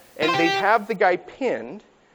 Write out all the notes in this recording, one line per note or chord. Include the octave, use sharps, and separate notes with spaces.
F4
C5
G4